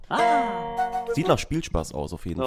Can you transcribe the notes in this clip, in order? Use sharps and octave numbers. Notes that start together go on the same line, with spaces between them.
F#3 A#3 F5
F#5
F#5
A#4
F#4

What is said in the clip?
Ah, Sieht nach Spielspaß aus, auf jeden Ja.